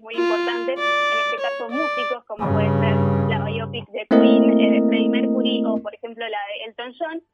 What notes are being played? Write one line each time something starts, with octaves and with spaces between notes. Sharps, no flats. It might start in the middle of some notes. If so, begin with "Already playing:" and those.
F4
D5
C#5
D5
G2 C#3
A3 A#3 C4 E4 A#4 D#5